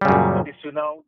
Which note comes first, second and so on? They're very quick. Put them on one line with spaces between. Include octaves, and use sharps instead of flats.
G3 C#3 F#2 A#2